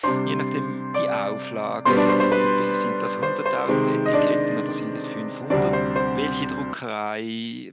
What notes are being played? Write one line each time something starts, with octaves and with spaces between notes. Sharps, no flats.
C3 G3 D4 C5 C6
D5 D6
B2 G3 B3 C5 C6
D4 D5
C5
C5
B4
C5
C5
C3 D#3 G#3 C4
D#5
D4 D5
D2 C3 G3 C4 D4 D5
C5
C5